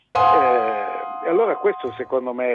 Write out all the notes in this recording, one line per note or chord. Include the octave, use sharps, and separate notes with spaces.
F5 F#5 G#5 C6 D#6